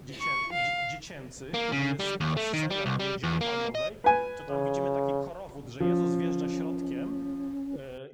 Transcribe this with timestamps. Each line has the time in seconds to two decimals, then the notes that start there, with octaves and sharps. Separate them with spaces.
0.21 C#6
0.53 F5
1.54 A#3
1.72 C#3
2.00 G3
2.21 D#2
2.37 A3
2.53 D#3
2.70 G3
2.86 C2
2.99 G3
3.23 E2
3.41 A#3
3.75 D#5
4.04 B4 G#5
4.50 C#3
5.80 F3 C#4